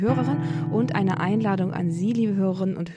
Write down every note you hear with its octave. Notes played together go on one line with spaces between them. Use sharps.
B2 D3 E3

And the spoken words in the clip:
Hörerin und eine Einladung an Sie, liebe Hörerinnen und